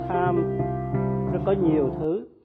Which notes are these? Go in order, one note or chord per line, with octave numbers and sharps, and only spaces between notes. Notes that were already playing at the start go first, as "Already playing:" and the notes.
Already playing: C2 F4
G4
C3 G3
G4
C2 F4
C3 G3
D2
D3 F3